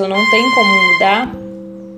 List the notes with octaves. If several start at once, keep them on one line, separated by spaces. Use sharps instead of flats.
C6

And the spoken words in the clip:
ou não tem como mudar